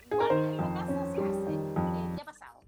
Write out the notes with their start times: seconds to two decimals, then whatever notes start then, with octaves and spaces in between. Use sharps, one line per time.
0.11 G#4
0.20 A#4
0.30 D#3 C5
0.59 F2
0.88 C#4
1.18 G3
1.47 D#3
1.76 F2